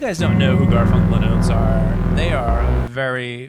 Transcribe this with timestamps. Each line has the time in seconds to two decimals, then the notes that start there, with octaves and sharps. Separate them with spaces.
0.19 E2 G#2 F#3
0.68 E1
2.47 B1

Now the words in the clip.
guys don't know who Garfunkel and Oates are, they are a very